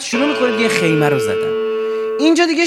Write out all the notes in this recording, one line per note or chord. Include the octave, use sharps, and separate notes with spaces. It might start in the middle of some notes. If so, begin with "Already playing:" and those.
A4 C#5